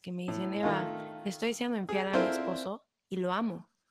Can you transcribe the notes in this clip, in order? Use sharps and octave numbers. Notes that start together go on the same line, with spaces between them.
A2
D#3 A3 F4
G#4
C4 D4 E4 F4 A#4 C5